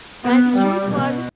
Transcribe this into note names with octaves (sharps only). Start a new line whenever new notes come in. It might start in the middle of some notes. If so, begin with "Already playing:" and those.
B3
G3
B2